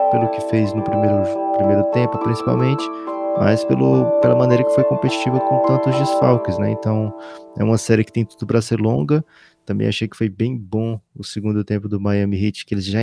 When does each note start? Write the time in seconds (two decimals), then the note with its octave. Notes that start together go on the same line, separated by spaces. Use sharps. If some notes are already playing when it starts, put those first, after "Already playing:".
Already playing: G3 C4 G4 A4 E5 G5
0.21 E4 A5
0.50 E4
0.64 C6
0.77 G3 D6
0.93 E6
1.07 E4
1.35 G3
1.63 E4
1.92 A3
2.14 E6
2.21 E4 D6
2.40 E6
2.50 A3
2.59 E6
2.78 E4 D6
3.07 G3 C6
3.35 E4 D6
3.54 E6
3.65 G3
3.74 D6
3.93 D4 D6
4.21 A3 C6
4.50 D4 C6
4.79 A3 A5
5.07 E4 G5
5.35 G3 A5
5.64 E4 C6
5.92 G3 E6
6.22 A3 D6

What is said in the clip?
Pelo que fez no primeiro, primeiro tempo, principalmente, mas pelo, pela maneira que foi competitiva com tantos desfalques, né? Então, é uma série que tem tudo para ser longa. Também achei que foi bem bom o segundo tempo do Miami Heat, que eles já